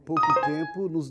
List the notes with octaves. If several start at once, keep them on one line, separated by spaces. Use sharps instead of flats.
D#6
A#5
D#6
C5
G#5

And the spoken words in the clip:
pouco tempo nos